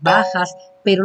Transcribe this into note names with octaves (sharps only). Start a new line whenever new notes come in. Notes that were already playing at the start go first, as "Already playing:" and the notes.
C#5 F#5 G5 A#5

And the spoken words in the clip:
bajas, pero